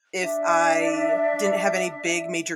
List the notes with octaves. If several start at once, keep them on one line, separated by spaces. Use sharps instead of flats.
D4 E5